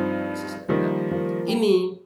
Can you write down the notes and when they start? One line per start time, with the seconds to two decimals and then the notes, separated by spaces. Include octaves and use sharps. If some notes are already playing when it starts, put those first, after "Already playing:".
Already playing: G2 F3 C4 D#4
0.69 D#3 F3 G3 A#3 D#4
1.11 F3 A#3
1.48 G3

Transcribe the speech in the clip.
persisnya. Nah, ini